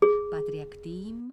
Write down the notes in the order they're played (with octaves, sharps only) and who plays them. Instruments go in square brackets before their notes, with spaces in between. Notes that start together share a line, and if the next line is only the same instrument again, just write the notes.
[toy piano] G#4